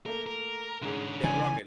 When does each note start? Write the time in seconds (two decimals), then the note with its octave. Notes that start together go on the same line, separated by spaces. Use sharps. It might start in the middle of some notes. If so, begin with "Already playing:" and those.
0.06 A3 A#3 A#4
0.27 A#4
0.82 G#2 D3 C#4 G#4
1.24 A#1 C#3 E3 G#5